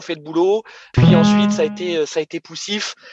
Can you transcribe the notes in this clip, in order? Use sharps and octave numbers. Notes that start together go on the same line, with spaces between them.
B2
E3
G#3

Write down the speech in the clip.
fait le boulot. Puis ensuite ça a été euh, ça a été poussif